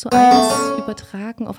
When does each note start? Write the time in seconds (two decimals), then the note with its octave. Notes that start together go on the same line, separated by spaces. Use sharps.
0.12 B3
0.31 A3
0.50 C#4